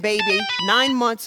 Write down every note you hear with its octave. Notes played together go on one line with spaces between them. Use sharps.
A5
D#5
G5
B4
B5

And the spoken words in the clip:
baby, nine months